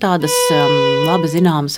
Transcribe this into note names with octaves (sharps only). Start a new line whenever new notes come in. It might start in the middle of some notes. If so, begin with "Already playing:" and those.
B4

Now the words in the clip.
tādas labi zināmas